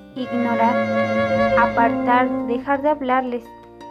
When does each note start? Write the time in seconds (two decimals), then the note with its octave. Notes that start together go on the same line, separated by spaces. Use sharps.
0.20 A2 C#5 F5
1.75 C4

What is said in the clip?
Ignorar. Apartar, dejar de hablarles.